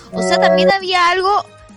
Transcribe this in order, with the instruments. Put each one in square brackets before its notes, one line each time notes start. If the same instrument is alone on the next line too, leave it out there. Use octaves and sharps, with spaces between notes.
[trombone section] F#3 [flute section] E5
[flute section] C#5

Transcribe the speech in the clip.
O sea, también había algo